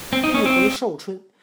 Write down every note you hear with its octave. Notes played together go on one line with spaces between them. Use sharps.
C4
D#4
C#4
C4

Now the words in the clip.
欲回寿春，